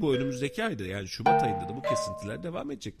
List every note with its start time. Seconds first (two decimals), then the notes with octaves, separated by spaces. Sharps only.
0.13 B4
1.26 D3 A3 A#4 G5 A5
1.84 D5 D#5 C6